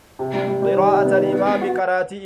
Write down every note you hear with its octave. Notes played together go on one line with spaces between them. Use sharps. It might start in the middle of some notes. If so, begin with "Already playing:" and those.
C3
G3
G3
G3
D#3
C3
B3
D#3
B3
B3
F#4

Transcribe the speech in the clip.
qiraa'ata alimaami qaraatii